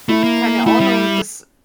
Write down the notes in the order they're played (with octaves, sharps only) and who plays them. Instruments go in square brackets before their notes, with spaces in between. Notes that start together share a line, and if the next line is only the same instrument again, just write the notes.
[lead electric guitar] A3 [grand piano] E4
[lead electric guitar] A#3
[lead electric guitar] A3 [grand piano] E4
[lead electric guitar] G3